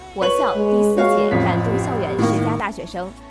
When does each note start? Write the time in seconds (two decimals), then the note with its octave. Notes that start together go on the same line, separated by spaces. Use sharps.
0.21 B4 C#5 F#7
0.55 G#3
0.97 G#3 F#4 C#5 F5
1.31 A1 F2 F4 B6
1.69 G4
2.19 A2 D#3 A#3